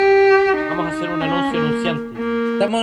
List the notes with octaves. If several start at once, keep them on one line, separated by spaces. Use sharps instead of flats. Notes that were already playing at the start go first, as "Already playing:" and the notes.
Already playing: G4
D#4
C#4
A#3
A#3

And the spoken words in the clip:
Vamos a hacer un anuncio anunciante. Estamos